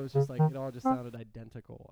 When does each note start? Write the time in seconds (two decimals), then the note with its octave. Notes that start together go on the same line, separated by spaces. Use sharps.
0.15 C#3
0.39 D#3
0.85 C4